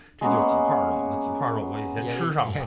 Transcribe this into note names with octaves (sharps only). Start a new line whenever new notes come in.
G#3 A#3 B3 C#4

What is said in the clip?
这就是几块肉，那几块肉我也先吃上吧也。